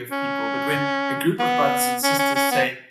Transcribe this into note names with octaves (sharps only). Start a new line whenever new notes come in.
C#4
B3
C#4
C#4
C#4
B3